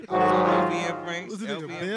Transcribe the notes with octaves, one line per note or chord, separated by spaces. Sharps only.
G#2 D#3 F#3 F#4
F4